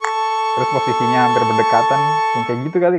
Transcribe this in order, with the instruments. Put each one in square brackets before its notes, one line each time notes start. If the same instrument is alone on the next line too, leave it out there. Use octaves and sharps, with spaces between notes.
[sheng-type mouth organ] A4 C#6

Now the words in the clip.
terus posisinya hampir berdekatan yang kayak gitu kali.